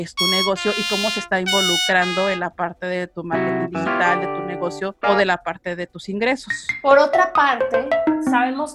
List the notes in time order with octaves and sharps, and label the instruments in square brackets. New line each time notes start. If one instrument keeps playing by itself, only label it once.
[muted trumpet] C#6
F4
F#5
G#4
[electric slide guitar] C3 F#3 E4 F#4
F#2 E3
B3 E4 F4 G4 C#5
D3 G4 D5
A#4 D5 F5 G#5 A#5
[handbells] A#6
C7
C#5
E5
D#6
C5
C5
E5
D#4
C4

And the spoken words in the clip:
es tu negocio y cómo se está involucrando en la parte de tu marketing digital, de tu negocio o de la parte de tus ingresos. Por otra parte, sabemos